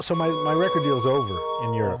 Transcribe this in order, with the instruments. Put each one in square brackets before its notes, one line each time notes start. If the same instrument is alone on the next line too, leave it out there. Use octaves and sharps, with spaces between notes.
[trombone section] B1 B4 [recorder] C#6
[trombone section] G#3 A#4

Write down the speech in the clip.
So my my record deal's over in Europe.